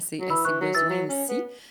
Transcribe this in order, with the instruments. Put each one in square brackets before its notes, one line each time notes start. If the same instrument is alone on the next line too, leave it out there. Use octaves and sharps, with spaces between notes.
[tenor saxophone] F#3
[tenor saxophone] E3 [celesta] B5 E6
[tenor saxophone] E3 [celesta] C#6 F#6
[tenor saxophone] F#3
[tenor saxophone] E3 [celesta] E6 A6
[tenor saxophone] F#3
C#4
B3